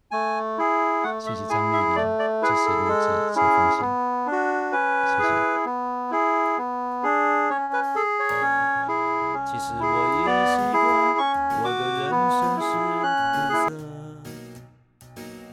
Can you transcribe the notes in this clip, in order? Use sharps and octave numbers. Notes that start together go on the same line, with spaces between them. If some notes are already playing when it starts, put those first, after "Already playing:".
A3 G#5
E4 G#4
A3 F#5
E5
E4 G#4 G#5
E5
A3 D5
D5
E4 G#4 B4
A4
G#3
C#4 E4 G#4
B3
D4
F#4
C#4 B4
E4 G#4
B3
E4 G#4
B3
D4 G#4
C#4 C#5
B4
G#4 A4
C#5
C#4
E4 G#4
C#4
E4 G#4
B3 D5
E4 G#4
C#4 C#6
F#4 D6
B3
E4 G#4
C#4 F#6
E4 G#4